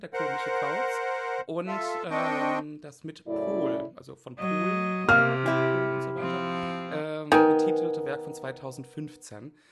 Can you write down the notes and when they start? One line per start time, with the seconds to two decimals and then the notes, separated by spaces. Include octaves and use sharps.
0.14 A#4 C5 F#5
1.67 F4 A4 E5
2.11 C4 D4 D#5 G5 C#6
3.27 F#2 A2 C#3 E4 D5
4.38 F#3 D#5
5.09 C3 A#3 F6
5.46 E4 G4
6.18 F3 C4
7.32 D#3 B3 A#4 G#5